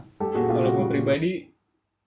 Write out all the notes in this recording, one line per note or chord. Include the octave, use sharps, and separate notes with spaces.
G3 G4 A4
A#2 F#4 G#4
A#2 F4 G4
G3 F#4
G3
A#2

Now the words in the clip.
Kalau gua pribadi